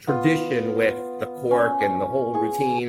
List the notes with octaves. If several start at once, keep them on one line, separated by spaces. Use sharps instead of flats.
B3 F4
C#4
G#4 C#6